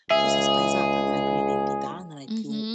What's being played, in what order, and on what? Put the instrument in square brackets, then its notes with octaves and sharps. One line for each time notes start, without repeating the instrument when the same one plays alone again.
[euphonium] C#2 [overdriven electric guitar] G#4 [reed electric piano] E5